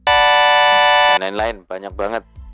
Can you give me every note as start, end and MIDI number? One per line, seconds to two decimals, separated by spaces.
0.07 1.17 74
0.07 1.17 78
0.07 1.17 81
0.07 1.17 83